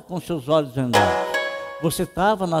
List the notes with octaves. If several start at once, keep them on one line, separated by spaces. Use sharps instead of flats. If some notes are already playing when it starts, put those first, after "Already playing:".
E3 F#3 G#3
C#5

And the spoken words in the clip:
com seus olhos vendados. Você estava, na